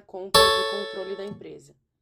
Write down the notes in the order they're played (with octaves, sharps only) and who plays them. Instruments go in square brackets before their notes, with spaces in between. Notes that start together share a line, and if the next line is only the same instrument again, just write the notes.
[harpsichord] A4 C#5